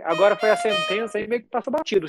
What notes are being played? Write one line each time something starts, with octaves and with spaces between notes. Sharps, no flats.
D#5
F5
D#5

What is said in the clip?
Agora foi a sentença e meio que passou batido.